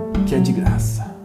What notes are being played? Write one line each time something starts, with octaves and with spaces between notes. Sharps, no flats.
G3
F#3
A2